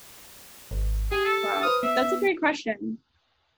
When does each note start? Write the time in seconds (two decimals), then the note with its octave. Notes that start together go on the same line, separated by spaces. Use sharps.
0.71 G#1
1.12 G4 G#4
1.25 A4
1.63 B4 C5 D#6 F6
1.83 B3 E5